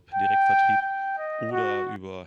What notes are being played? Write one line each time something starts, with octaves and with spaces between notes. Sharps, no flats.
G5
G5
D#5
F#4